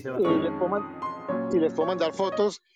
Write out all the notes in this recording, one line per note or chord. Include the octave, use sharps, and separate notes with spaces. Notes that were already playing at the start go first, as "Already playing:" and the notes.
F2 D#3 G#3 C#4 C#6
D#6
C6
A#2 F#3 C#4 C#5
C#5
C#5
D#5